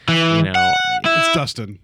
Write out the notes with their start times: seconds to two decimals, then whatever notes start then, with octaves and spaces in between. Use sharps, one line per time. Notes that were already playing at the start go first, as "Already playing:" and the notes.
0.09 E3
0.55 F#5
1.05 E4